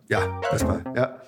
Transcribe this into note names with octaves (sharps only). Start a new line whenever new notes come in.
F#2 A#4 G5 D6
A#4 C5 C#5 E5 F5 F#6
E2 C3 G#3 A3 C4 C#4
C3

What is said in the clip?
Ja, erstmal. Ja.